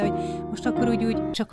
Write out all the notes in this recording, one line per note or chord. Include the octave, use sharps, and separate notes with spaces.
D#2 D#3 F#3 F4
D#4
C#2 C#3 F#3 F4
D#4